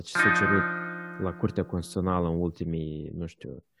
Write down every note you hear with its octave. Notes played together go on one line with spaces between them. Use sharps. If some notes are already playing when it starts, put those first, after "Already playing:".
F3 D4 D#4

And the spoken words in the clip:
ce s-a cerut la Curtea Constituțională în ultimii, nu știu,